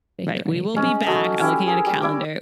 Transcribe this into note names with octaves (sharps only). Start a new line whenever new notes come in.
G#3 C#4
F#3 A3 D#4
C#4 E4 G4
G#4 A#4
G3
E4 D5 D6